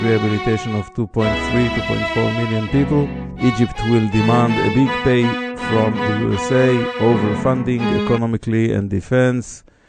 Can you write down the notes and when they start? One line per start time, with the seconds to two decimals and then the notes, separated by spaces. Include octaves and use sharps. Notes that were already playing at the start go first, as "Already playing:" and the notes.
Already playing: F#3 A3 F#4 F#5
1.20 C#2 B2 G#3 B3 E4 E5
2.66 C#2 C#3 F#3 B3
3.39 F#4 F#5
3.76 G#4 G#5
4.12 A2 E3 A3 A4 A5
4.49 A4 A5
4.86 B3 B4
5.22 B3 B4
5.58 F#2 C#3 E3 G#3 B3 B4
5.96 B3 B4
6.32 B3 B4
7.05 F#2 C#3 F#3 A3
7.78 G#3 G#4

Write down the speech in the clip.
rehabilitation of 2.3, 2.4 million people. Egypt will demand a big pay from the USA over funding economically and defense,